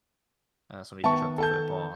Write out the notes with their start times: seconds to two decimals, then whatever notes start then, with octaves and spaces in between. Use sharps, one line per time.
1.04 D#3 B3 E5 A5 C#6
1.38 A4 A5 G6